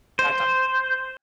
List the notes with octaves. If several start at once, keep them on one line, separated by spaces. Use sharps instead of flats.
C5